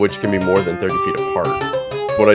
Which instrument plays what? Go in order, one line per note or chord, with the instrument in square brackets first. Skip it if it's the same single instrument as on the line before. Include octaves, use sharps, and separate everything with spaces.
[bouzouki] G3
D#4
A#4
F3
G4
G4
G4
A4
C5
G#4
C#5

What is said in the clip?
which can be more than thirty feet apart. What I